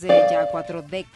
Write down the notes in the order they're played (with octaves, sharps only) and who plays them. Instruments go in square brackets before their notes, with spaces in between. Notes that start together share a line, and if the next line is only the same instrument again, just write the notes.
[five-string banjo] D5 F5